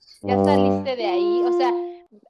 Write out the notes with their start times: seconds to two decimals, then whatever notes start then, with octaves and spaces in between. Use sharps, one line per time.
0.25 G2
1.01 F4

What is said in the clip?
Ya saliste de ahí, o sea,